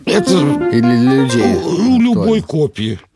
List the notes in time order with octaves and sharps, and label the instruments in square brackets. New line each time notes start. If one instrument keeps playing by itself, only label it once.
[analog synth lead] F4
C4
D4
D4
F4
F4
G4
A#4
C5
G4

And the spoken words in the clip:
Это Или для людей? у, у любой копии.